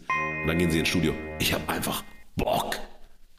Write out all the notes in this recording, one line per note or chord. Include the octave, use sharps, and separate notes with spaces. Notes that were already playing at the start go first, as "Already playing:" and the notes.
D#2 C6 A#6 C7 D#7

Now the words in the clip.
Und dann gehen sie ins Studio. Ich habe einfach Bock.